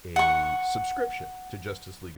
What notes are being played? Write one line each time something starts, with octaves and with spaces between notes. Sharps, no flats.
F#5 C#6